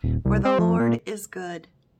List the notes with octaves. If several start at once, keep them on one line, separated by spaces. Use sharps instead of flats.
D#1
C2
C4
F2
A#2